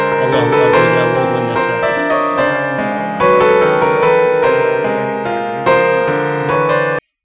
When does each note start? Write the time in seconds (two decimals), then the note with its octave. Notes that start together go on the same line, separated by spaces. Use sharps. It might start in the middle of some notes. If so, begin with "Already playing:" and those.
Already playing: D3 G#3 A#4 C5
0.12 A#4
0.32 D4 A4
0.52 A4 B4
0.73 E3 A#4 C5
1.15 C4
1.56 F3 A#4 C5
1.83 D5 E5
1.97 D4
2.10 C#5 D#5
2.38 C#3 C5 D5
2.78 G#3
3.20 F#3 B4 C#5
3.40 A4 B4
3.61 D#3 A4
3.82 A#4
4.02 D#3 A4 B4
4.43 C3 A#4 C5
4.84 G#3
5.25 F4
5.66 F3 A#4 C5
6.07 D3
6.49 E3 B4 C#5
6.69 C5 D5